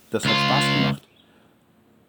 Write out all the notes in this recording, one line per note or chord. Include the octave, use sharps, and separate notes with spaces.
C#2 F4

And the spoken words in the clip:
Das hat Spaß gemacht.